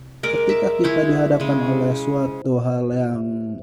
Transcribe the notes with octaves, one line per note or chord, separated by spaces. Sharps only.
G#3 A#4 D5 D6
E5
G#3 E4 C#5
C#3 G#3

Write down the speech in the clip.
ketika kita dihadapkan oleh suatu hal yang